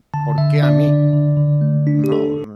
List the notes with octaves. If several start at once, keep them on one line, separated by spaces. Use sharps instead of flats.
D3 A5
D3 E5
D4 D5
D3
D3
D3
A3
D4
G4
D4 A4